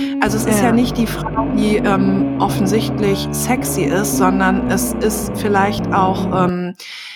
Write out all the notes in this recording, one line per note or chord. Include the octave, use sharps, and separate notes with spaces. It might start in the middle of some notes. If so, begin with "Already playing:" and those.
Already playing: C#4
C2 A#2
G#1 G2 D3
G#1 G2 D3 C#4
C4
A#3
B3
D2 C3 C4
C#4
C#4
D4
D2 C3 C#4
D4
D2 D3
D2 D3 C#4
C#4
B1 B2 C4
B3
B3
B1 B2 A#3
A3
G#3
A1 A2 G3
A1 A2 F3
F3
F#3
C#3 F3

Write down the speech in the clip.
Also es ja. ist ja nicht die Frau, die ähm, offensichtlich sexy ist, sondern es ist vielleicht auch ähm,